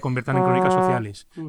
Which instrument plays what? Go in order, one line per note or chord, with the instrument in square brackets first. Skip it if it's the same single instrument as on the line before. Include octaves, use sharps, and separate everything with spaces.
[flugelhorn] F#3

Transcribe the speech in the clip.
conviertan en crónicas sociales, mm.